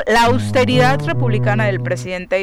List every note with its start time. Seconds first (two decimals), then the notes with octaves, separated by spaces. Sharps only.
0.22 G#2
0.70 D3
1.12 B2